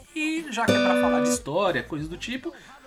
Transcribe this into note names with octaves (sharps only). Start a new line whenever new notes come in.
B3 D5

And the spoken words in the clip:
E já que é para falar de história, coisas do tipo,